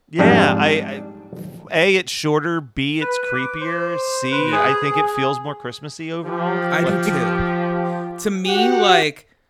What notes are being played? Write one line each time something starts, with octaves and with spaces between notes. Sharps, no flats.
F2 G#2 G3 D4
B4
D6
C5
B4
G#4
F3 G4
F#4 G4 F#5